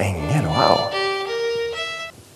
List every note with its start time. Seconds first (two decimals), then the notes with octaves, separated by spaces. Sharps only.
0.18 D4
0.50 D5
0.91 G4
1.27 A#4
1.74 E5